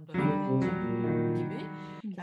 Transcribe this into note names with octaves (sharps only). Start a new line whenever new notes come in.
F#3
D3 G3
C3
F#3
A#2
D#3